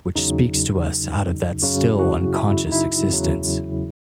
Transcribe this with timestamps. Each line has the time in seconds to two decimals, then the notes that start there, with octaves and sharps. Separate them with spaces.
0.16 E2 C#3 F#3 D#4
1.62 F#2 C#3 F#3 F#4
1.90 E4
1.99 F#4
2.36 E4
2.67 D#4
2.72 E4
3.09 E2 C#3 F#3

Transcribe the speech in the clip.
which speaks to us out of that still unconscious existence.